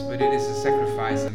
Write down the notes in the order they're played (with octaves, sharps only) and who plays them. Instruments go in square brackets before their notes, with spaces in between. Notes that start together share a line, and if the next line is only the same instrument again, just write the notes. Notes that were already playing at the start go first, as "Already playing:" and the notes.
Already playing: [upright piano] C#4
G#4
G#4
C#4